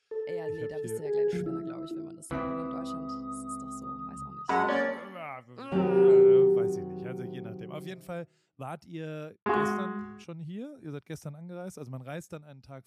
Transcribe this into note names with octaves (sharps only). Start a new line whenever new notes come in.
A4
G#4
F3
E4
C#2 E3 C4 E5 D#6
F#2 G#3 F#5 A5 B5 C6
A#3 C#4 A#4 D5
C3 D#3 F#3 G4
G#3 F#4